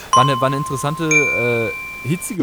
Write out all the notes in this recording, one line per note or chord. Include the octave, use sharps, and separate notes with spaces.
C6
D7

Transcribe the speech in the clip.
War eine, war eine interessante, äh, hitzige